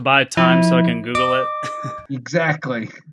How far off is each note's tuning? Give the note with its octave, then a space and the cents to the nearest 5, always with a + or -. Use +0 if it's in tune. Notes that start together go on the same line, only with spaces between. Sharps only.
F3 +0 E4 -25
D#5 -35 D6 +0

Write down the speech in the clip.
buy time so I can Google it. Exactly.